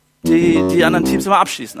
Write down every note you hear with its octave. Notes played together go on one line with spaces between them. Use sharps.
E2
D#1
F#2
D#2
C2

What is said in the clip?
die, die anderen Teams immer abschießen.